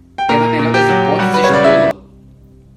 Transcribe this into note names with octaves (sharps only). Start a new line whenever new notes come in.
G5
A#2 A#4 A#5
A#2
G4 G5
F#3
G3 F#4 F#5
B4
C#5
C#3 D5
E4 E5